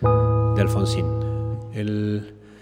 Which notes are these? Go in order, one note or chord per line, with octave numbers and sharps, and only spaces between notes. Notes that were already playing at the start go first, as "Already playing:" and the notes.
D#2 A2 E4 B4 G#5 D#6